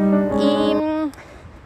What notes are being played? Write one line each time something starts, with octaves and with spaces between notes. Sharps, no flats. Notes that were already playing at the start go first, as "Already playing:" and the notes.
Already playing: G3 D#4
D4
G#3 C#4
C#4
D4